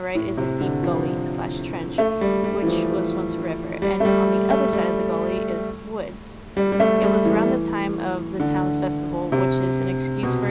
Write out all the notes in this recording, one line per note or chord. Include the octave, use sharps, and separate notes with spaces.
A2
C3
D3
F3
A3
G3
G3
E3
F3
G3
A3
G3
A3
G3
G3
G3
A3
G3
E3
D3
C3
B2